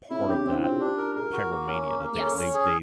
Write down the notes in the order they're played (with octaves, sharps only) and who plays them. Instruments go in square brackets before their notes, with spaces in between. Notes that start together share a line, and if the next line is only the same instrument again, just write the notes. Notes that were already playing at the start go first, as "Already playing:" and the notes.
[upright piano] C#4 [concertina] E4
[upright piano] D4
[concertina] G4
[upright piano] C#4
[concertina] C4 [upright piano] D4
[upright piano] E4
[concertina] C4 [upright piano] F4
[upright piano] G4
[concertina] D4
A#4
[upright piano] G#4 [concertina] A#4
[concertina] F#4
A#3
C#4
A#3
A#3
[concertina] C#4 [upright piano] A4
[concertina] C#4
G#4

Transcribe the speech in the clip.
part of that pyromania that they, yes. they, they